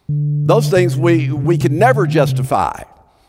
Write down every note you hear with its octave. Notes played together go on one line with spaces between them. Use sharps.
D3
C3
C3
D3
C3
C3
D3
D#3
D3
C3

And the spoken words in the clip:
Those things we, we can never justify,